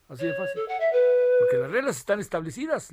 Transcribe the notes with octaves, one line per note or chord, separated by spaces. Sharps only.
C#5
A4
F#5
E5
B4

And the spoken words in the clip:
Así de fácil. Porque las reglas están establecidas.